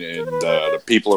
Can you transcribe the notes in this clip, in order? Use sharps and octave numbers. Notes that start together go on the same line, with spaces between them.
A#4
C5
B4
C5
C#5